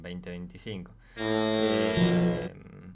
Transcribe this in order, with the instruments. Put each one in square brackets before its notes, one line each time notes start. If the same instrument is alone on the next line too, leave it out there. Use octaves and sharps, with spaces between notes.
[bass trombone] A2 [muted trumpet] A#3
[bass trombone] B1 [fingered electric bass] F3